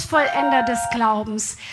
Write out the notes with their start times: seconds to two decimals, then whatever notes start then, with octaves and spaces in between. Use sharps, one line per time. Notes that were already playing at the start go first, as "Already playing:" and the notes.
0.14 G5
0.24 F5
0.34 A#5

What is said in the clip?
Vollender des Glaubens,